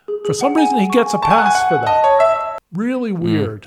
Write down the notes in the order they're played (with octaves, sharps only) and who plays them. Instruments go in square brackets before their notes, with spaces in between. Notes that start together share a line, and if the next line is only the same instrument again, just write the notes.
[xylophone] G#4
G#4
F#5
G#5
G#5
C#6
G#5
[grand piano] A5 [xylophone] C#6
[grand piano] G#5
[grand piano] F#5 [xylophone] F#6
[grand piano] G#5
[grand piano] F#5 [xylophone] F#6
[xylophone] F#6
[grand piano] D#5 [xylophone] A5
[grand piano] C#5 [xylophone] A5
[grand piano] E5 [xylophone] E6
[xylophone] E6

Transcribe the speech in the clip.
For some reason, he gets a pass for that. Really weird.